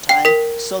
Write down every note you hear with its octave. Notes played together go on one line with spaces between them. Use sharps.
G5 C7
A#4 B6